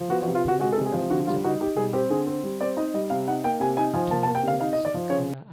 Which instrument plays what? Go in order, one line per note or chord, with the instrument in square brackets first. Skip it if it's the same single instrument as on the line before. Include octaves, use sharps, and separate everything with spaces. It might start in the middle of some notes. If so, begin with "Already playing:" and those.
Already playing: [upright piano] F3
B3 F#4
F#4
C3
F4
C3 F#4
G#3 F#4
A4
C3
G#4
F3
D3 F#4
G3 F4
D#4 F#4
D#4 G4
G3 G#4
C4 G4
D3 G#4
C4
G3
C4 D5
D#4 D#5
G3 D#5
C3 F5
D#4 F#5
A#3 G5
C3 G#5
D#4 G#5
F3 G#5
A#3 A5
A5
A#3
G5
C3 F5
D#4 F5
D#5
D#4
D5
F3
C#3 C#5